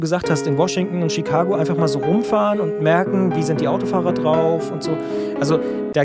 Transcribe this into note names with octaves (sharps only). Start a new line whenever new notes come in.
C#3 A#4
C#3
G#3
G#3
C#3 B4
C#3
G#3 D#5
G#3 G5
G#3 G5
G#3
G#3
B2
G#3 G5
B2
G#3
B2
G#3 E5
C#3 G4
C#3 E4
G#3 D#4
G#3 C#4
B3
G#3
G#3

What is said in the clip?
gesagt hast, in Washington und Chicago einfach mal so rumfahren und merken, wie sind die Autofahrer drauf und so. Also da